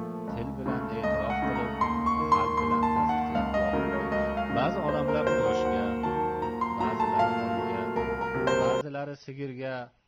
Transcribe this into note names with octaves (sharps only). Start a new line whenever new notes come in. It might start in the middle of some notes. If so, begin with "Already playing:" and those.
Already playing: A#2 F3 A3
C#2
C#3 A3
C#2 D#5
F#5
C#3 A3
A#5
D#2 C6
C#6
D#3 A#3
C6
D#2 C6
A5
D#3 A#3
F#5
C#2 F5
D#5
C#3 F#3 A3 A#4
C#5
C#2 D#5
F5
C#3 F#3 A3
D#2 C5
A#4
D#3 F#3 A#3 C5
F#5
D#2 F#5
D#3 F#3 A#3 A5
A#2 A#5
C6
F#3 A3 A#5
A5
A#2 F5
F#3 A3
C2 A#4
A#4
C3 F#3 A#3
C5